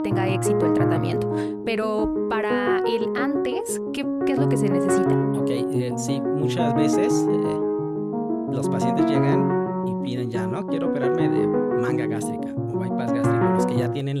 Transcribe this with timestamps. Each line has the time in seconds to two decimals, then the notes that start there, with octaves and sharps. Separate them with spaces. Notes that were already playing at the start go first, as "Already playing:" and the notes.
Already playing: D#4
0.11 A#2
0.28 A#2
0.45 G#3
0.62 D#4
0.79 A#2
0.96 A#2
1.13 G#3
1.31 D#4
1.47 G#3
1.64 G#3
1.82 B3
1.98 D#4
2.16 G#3
2.32 G#3
2.50 B3
2.67 F#4
2.84 A#4
3.01 G#3
3.18 C#4
3.35 F#4
3.52 A#4
3.69 G#3
3.86 C#4
4.03 C#4
4.21 F#4
4.37 C#3
4.55 G#3
4.71 C#4
4.89 F#4
5.06 C#3
5.22 G#3
5.40 C#4
5.57 F#4
5.74 B2
5.91 A#3
6.08 C#4
6.25 F#4
6.42 B2
6.59 A#3
6.76 D#4
6.93 G#4
7.10 D#3
7.27 G#3
7.44 D#4
7.61 G#4
7.78 D#3
7.96 G#3
8.13 A#3
8.29 E4
8.47 C#3
8.64 F#3
8.81 A#3
8.99 E4
9.15 C#3
9.32 F#3
9.50 F#4
9.66 F#3
9.83 F#3
10.00 C#4
10.17 F#4
10.35 F#3
10.51 F#3
10.68 C#4
10.85 B3
11.03 F#4
11.19 D#3
11.37 G#3
11.54 B3
11.71 F#4
11.88 D#3
12.05 G#3
12.22 A#3
12.39 C#4
12.57 A#2
12.74 F#3
12.90 A#3
13.08 C#4
13.24 A#2
13.41 F#3
13.58 B3
13.76 A#2